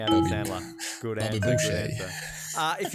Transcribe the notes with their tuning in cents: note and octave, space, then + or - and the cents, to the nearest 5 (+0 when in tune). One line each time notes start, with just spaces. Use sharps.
E4 +0 G#5 +0
D#3 +0 D#5 +0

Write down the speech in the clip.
Adam Bobby- Sandler. Good Bobby answer. Boucher. Good answer. Uh, if